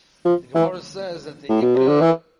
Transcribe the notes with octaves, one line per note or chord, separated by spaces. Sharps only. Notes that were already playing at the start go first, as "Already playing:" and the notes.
F3
E3
A2
B2
C3
D3
E3